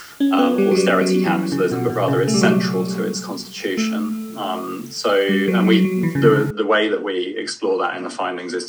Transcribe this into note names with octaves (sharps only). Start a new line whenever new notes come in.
C#4
B3
G3
F#3
G3
F#3
E3
C#3
B2
B2
C#3
A3
G3
F#3
G3
A3
G3
F#3
F#3
F#3
E3
C#3
D3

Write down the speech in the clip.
um, austerity capitalism, but rather it's central to its constitution. Um, so, and we the the way that we explore that in the findings is